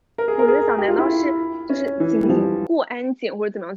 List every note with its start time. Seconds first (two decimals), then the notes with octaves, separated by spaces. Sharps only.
0.18 A#4
0.28 G#4
0.39 A#4
0.48 G#4
0.78 G4
0.88 F4
0.98 E4
1.69 C#4
2.00 E3
2.23 G3
2.29 F3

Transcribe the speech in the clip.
我在想，难道是就是行李过安检或者怎么样？